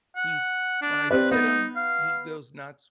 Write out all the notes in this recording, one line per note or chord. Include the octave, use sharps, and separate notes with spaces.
F#5
D4
C4 G4 B4 D5
B3 D#4
F5